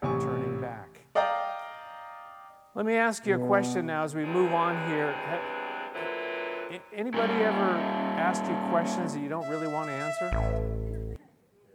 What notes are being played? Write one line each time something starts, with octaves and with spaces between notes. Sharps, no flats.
A1 C3 G#5 C#6
D5 D#5 F5 G5 A#5
B2
E2 G2 F#3 G#3 C4 D4
A#2 D3 F#3 C4 E4 B4
A#2 G3
E5
A1